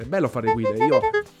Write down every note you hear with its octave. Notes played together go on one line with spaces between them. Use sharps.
A4
C5
A4
C5
A4
G#4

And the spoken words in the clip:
È bello fare guide. Io